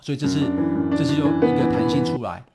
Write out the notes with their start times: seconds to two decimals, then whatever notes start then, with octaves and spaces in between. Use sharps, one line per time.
0.24 F#2
0.42 D4
0.58 E3
0.75 F#2
0.91 D4
1.09 D4
1.25 E3
1.42 B3
1.59 E3
1.76 E3
1.93 E3